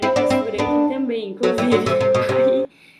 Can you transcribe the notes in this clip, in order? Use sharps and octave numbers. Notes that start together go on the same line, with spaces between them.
C4 E4
B3 D4
C4 E4
B3 D4
F#3 A3
E3 G3
D3 F#3
C3 E3
C3
B2
C3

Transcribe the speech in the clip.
Da Cris Franklin também, inclusive. Aí